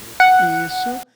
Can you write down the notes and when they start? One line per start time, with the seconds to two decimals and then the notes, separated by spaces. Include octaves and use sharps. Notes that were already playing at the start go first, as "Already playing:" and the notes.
0.20 F#5